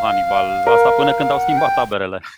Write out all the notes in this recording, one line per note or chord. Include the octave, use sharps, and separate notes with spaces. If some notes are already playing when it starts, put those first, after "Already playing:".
Already playing: F5
A#4
F#5
G5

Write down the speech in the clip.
Hannibal, asta până când au schimbat taberele.